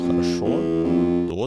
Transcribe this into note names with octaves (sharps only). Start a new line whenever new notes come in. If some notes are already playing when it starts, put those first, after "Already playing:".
Already playing: F2
E2
F2